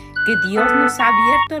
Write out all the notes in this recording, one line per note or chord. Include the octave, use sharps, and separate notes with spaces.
F#6
B3 A4 B4
A#5 C#6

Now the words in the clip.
que Dios nos ha abierto